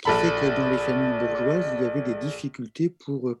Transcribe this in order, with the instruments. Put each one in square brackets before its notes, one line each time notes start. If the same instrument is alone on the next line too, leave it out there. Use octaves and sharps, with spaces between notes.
[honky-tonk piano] A#1 A4 B5 [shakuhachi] D5